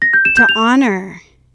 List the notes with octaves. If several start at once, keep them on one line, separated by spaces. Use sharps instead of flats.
A#6
G6
E7
G6
F7